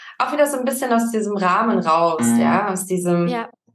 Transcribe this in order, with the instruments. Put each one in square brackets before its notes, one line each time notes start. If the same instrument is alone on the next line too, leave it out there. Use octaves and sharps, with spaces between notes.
[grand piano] A#2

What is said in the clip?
auch wieder so ein bisschen aus diesem Rahmen raus, ja, aus diesem, ja